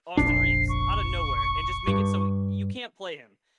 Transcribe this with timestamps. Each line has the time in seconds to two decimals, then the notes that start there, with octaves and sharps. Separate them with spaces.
0.17 F1 A#1 D4 C7
0.69 C#6
1.87 G2